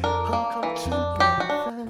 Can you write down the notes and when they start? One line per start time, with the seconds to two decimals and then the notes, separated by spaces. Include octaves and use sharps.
0.04 D4 A#4
0.33 A#3
0.63 E3
0.92 D4
1.20 F#3 G4
1.40 F#4
1.49 D4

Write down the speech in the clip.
好好吃个饭，